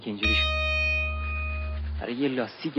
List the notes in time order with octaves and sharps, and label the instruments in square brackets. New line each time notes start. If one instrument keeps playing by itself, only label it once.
[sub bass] D2 [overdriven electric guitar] D#5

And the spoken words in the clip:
که اینجوری شد. برای یه لاستیک